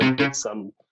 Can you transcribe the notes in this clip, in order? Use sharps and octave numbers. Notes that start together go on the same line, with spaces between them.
C3
C#3